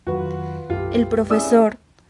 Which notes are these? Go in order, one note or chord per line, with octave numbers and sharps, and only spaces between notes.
F2 D#3 F#3 F4 F#4 B4
B1 F#2 F4 G4 A4
C4 C#4 E4 G#4 D5 D#6 E6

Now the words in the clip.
El profesor